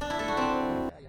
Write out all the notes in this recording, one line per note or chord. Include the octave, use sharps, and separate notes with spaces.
D4
E4
A4
F#4
C4